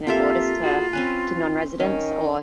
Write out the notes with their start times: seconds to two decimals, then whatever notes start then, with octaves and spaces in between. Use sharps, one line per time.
0.07 A#3 C4 F4 G4 A4 E5
0.62 E4 F#4 G#4
0.93 C4 C#4 B4 G#5
1.80 D#3 C#4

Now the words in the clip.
their borders to to non-residents or